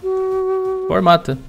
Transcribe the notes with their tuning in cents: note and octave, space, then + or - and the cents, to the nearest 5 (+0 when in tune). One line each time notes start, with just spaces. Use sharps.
F#4 +35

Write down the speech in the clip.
Formata.